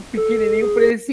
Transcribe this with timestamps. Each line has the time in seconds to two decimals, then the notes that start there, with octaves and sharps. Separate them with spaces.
0.17 A4
0.62 G#4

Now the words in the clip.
pequenininho para esse